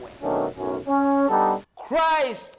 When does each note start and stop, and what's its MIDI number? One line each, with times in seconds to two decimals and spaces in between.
0.22 0.46 47
0.22 0.46 51
0.22 0.46 54
0.22 0.46 57
0.22 0.46 61
0.22 0.46 62
0.57 0.77 35
0.57 0.77 42
0.57 0.77 45
0.57 0.77 61
0.87 1.27 61
1.29 1.53 55
1.29 1.53 59
1.29 1.53 62
1.29 1.53 63
1.29 1.53 69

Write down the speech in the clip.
way. Christ